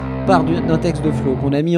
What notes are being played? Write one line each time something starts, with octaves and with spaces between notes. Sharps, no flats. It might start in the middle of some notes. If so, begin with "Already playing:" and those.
Already playing: C2
G1 F2 C3 C4
C4
A#3
A3
C2 A#2 A#3
E1 D2 C3 A3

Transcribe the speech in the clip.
Part du- d'un texte de Flo qu'on a mis